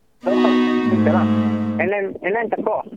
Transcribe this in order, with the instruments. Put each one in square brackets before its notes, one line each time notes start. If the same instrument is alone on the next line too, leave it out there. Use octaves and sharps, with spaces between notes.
[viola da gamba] B3 D#4 F#4
G#2 A3